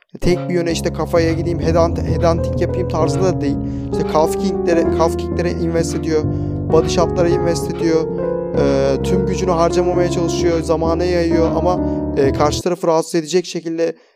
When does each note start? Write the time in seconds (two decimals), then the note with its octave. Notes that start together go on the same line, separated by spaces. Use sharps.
0.23 C#3 C5
0.69 C#2
1.16 F#1
1.62 E2
2.08 E1 B4
2.38 C5
2.54 E1
2.69 B4
3.00 C#3 A#4
3.46 C#2
3.92 G3 G#4
4.24 G4
4.39 G3
4.54 F#4
4.72 E4
4.84 E2 F4
5.31 E2
5.78 D3
6.23 G1
6.69 D2 F#4
7.00 G#4
7.15 C#3
7.31 G#4
7.62 F3 G#4
7.81 A4
7.92 A#4
8.09 F3
8.18 C5
8.23 B4
8.54 C#2 B4
8.85 A#4
9.00 C#2
9.06 A#4
9.15 A4
9.46 C#3
9.70 F4
9.93 C#3 E4
10.16 E4
10.28 F4
10.38 D#2 E4
10.85 D#2
11.31 D2 D#4
11.77 F#3 D4
12.24 E1 E4